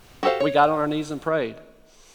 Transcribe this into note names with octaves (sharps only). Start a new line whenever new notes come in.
F#4 G4 A4 C5 F5
C#5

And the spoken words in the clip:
We got on our knees and prayed.